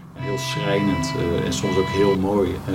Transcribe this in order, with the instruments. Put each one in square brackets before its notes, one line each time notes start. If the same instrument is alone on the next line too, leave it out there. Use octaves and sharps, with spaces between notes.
[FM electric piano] C3 [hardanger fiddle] E4
[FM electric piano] D#3
C4
G3
[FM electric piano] C3 [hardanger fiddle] E4
[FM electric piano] D#3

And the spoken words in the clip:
heel schrijnend eh, en soms ook heel mooi.